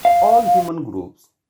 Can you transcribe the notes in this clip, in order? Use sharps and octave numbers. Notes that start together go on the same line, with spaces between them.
F5